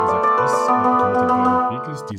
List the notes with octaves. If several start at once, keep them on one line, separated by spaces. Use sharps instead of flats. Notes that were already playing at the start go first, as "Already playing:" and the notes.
Already playing: A3 B3 F4
D5
D5
B4
D5
B3
B3
B4
B3
B3
B3